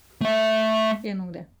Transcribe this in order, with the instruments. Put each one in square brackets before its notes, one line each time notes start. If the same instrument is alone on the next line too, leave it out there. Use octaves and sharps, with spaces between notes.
[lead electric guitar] A3 E5